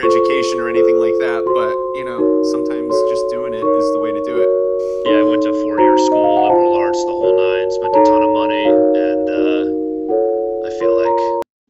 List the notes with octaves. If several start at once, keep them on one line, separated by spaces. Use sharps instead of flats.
F4 A4 C5 C#6
F4 A4 C5
F#4 C5 C6
D#4 F#4 A#4 C#5
F#4 A4 C#5 C6
D#4 A#4 C#5 C#6
F#4 A#4 C#5
D#4 A4 C#5 C6
D#4 F#4 C5 A#5
D#5
F5
F#5
F4 C5 A5
F#4 A#4 C#5
A5
D#4 A4 C#5 A#5
D#4 F#4 A#4 C#5 F5
D#4 F#4 A#4
F4 A4 C#5 F#5
F4 A#4 C#5 C6
A#5